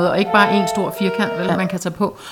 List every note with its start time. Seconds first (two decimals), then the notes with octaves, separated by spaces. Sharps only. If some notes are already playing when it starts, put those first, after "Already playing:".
Already playing: F#5
0.27 A4 F5
0.38 F5
0.51 E5
0.97 A#4
1.24 E5
1.31 D#5
1.44 D#5
1.55 D5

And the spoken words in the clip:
måde, og ikke bare en stor firkant, vel, ja. Man kan tage på.